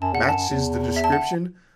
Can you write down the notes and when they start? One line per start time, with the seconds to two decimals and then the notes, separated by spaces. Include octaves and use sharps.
0.02 F#2 A5
0.13 E2 F#5
0.25 F#2
0.29 A5
0.37 F#2
0.49 E2
0.96 E5
1.04 A5
1.12 F#5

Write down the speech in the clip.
matches the description